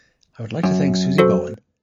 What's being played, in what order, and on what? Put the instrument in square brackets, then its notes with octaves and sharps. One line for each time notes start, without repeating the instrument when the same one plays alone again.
[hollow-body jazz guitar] F#2
[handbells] F#4 A4 C5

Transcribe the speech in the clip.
I would like to thank Susie Bowen,